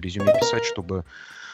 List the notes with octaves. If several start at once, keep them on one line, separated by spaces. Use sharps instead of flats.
C#5
D#5
E5
A#4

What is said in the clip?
резюме писать, чтобы,